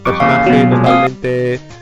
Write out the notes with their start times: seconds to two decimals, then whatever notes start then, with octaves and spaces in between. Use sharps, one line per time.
0.05 F2 G3 C#6 D6
0.20 D#2 C#3 E3 F5
0.46 B2 F#3
0.71 A#2 F3 G#3
0.86 C4 F5 D#6